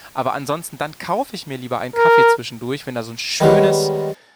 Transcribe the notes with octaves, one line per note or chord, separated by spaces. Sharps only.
A#4
D#3 G3 G#3 B3 C#4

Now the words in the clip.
Aber ansonsten, dann kaufe ich mir lieber einen Kaffee zwischendurch, wenn da so ein schönes